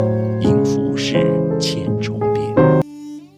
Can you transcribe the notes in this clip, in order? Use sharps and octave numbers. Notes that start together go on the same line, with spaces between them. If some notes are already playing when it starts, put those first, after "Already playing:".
Already playing: A2 F#3 C5 C#5
C#3 G#3
C#3 E3 G#3 C5
A4
A2 G#3 G#4
G#4
C3 D#3 F#3 C5